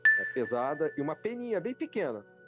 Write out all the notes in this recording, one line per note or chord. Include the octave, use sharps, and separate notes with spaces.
A6